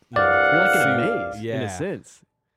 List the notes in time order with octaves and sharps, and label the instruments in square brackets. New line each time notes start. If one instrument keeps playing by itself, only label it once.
[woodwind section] C2 G2 F5 [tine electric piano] D5 [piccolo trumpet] F#5